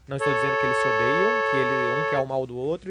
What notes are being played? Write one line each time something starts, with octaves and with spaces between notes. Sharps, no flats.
A4 C#5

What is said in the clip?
Não estou dizendo que eles se odeiam, que ele, um quer o mal do outro